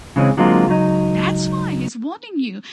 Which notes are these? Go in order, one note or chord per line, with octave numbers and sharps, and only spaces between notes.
C#3 E3 G#3 C4 C#4
D3 F#3 G#3 A#3 C4 F4
C#2 F#3 D#4